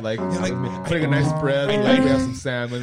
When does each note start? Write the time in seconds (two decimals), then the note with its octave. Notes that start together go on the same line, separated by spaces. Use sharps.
0.18 F#2
1.02 C#3
1.24 D#3
1.66 G#3
1.87 C4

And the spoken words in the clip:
like, Yeah, like- I'm putting a nice spread, I- like I- we have some salmon,